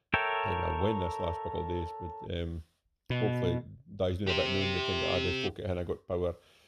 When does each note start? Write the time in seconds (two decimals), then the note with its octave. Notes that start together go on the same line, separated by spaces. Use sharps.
0.14 A4 A#4 C#5 E5 G5
3.10 B2
4.28 G4 C5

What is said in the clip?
time of wind this last couple of days. But um, hopefully, Dai's doing a bit noon. They can get other folk at I got power,